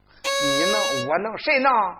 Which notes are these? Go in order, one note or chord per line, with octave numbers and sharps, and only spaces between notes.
C#5